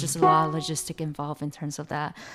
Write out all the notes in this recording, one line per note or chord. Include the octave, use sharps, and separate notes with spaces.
F#4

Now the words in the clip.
just a lot of logistic involved in terms of that.